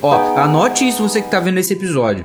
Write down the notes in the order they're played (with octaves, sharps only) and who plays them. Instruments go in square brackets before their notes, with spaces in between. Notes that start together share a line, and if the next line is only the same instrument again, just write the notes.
[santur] B3 D#4 G#4 G5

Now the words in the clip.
Ó, anote isso você que tá vendo esse episódio.